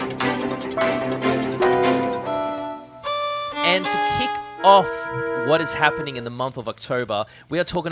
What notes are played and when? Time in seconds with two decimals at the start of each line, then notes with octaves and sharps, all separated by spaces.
0.77 E5 C#6
1.60 F#4 B4 D#5 F5 G5
2.23 D4 E5
3.04 D5
3.54 D4
3.84 G#4
4.58 E4 A#4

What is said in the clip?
And to kick off what is happening in the month of October, we are talking